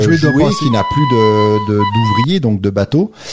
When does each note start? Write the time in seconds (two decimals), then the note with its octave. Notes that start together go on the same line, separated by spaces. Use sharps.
0.08 G#6
0.22 G#6
0.50 C#6
0.72 B5
1.79 B5
1.91 A#5
2.04 B5